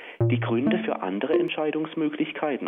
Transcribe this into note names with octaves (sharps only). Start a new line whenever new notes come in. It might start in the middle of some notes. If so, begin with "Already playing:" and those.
A#2
A3
F4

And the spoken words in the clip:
die Gründe für andere Entscheidungsmöglichkeiten,